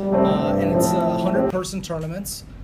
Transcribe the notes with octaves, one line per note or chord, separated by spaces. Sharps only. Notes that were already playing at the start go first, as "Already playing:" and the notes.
Already playing: G3
F2 C3 A3 C4
G2
A2 F3 C4 F4
C4 G4